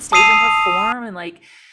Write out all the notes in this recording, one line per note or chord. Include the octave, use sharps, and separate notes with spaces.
A5 D#6 E6 C7 D#7 F7